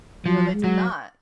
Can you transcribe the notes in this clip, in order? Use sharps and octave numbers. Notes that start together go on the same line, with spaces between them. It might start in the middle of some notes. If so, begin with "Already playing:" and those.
F3 F#3
G#3
F#3